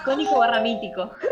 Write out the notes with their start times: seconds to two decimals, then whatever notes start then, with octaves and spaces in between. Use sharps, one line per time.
0.17 G#4
0.26 G5
0.36 F5
0.45 C5
0.54 E5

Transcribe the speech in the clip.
Icónico barra mítico.